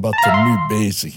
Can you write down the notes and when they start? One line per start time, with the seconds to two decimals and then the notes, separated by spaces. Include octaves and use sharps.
0.13 A5
0.18 A#5
0.23 F5
0.29 E5
0.34 C6